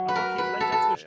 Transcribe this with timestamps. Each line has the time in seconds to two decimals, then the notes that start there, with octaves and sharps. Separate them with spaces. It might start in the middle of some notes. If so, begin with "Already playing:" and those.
Already playing: F#3
0.08 B4
0.16 A#4
0.38 B4
0.60 A4
0.72 A4